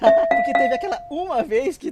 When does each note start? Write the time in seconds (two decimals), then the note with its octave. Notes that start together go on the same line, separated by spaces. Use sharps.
0.07 E5
0.31 F5
0.55 F5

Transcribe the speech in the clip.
Porque teve aquela uma vez que.